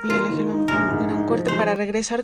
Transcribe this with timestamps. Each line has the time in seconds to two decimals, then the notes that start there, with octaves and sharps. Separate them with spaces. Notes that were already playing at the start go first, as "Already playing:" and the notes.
Already playing: A#4
0.09 A#3 F4
0.29 D#3
0.49 D#4
0.68 A#1 A#4
0.89 G#2
1.09 D#4
1.28 F3
1.48 G#3 C5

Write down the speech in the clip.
Miguel Ángel, un corte para regresar